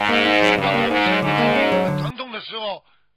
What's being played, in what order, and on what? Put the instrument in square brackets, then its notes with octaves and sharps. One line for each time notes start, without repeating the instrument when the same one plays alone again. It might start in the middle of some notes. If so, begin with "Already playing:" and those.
Already playing: [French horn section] G#2
[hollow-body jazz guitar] A#3
D#4
F#3
[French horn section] G2 [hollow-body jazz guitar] C#3
[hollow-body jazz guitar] A#3
[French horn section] G#2 [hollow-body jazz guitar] D#4
[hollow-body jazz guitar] F#3
[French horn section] G#2 [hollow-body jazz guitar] D3
[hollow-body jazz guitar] A#3
C#4
F#3
D3